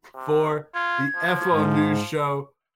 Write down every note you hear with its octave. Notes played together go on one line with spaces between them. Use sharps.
C3
F4 G#6
F3
G#2